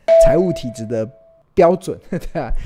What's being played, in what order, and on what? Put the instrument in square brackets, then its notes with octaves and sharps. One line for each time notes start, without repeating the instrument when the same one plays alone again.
[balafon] E5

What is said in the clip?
财务体质的标准，对吧？